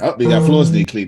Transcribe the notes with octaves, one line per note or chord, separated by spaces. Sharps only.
E3 A#4